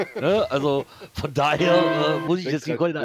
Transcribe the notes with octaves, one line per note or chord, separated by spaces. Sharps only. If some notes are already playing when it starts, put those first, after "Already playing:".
D#3 E4 C5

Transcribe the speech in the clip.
ne? Also von daher äh, muss ich Denk jetzt die goldene.